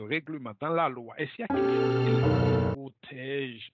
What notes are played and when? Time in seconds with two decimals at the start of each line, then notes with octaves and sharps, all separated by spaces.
1.50 B2 C#4 G4 A4 F6
2.23 F#1 D#2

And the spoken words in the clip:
règlements, dans la loi, est-ce qu'il y a quelque chose qui les protège